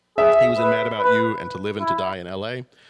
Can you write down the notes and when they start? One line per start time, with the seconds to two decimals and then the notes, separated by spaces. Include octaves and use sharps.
0.17 G#4 E5
0.58 B4
0.99 B4
1.80 E4